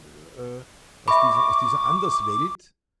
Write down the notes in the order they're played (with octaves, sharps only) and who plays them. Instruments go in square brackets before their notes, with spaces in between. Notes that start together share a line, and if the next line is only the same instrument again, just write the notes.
[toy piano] E5 B5 [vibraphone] C#6 [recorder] D6